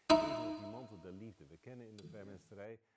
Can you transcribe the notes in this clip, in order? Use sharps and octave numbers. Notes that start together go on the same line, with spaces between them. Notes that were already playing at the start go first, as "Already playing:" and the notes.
D#4 E4